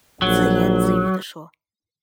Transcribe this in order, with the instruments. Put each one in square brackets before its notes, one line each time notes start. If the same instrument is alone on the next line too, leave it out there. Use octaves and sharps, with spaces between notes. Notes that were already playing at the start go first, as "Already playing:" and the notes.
[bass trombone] A#1 [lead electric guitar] F#3